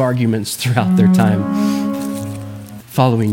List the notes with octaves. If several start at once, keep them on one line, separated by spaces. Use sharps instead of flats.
F#3
G#3 C#4
G#2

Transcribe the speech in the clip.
arguments throughout their time following